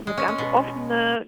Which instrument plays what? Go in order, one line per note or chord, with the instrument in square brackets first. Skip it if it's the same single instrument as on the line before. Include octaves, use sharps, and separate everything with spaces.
[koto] G#3
C#4
C#4
B2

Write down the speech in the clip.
eine ganz offene